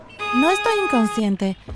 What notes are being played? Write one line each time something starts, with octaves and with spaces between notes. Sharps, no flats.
G#4 D#6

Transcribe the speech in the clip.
No estoy inconsciente,